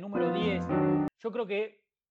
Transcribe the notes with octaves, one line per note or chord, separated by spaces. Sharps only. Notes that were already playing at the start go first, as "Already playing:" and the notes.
F3 B3 F4 B4
F2
D#3 F#3 D4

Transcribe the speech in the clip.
número 10. Yo creo que